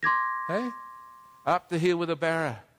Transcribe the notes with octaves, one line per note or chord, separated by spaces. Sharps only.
C6 D6 G#6 A#6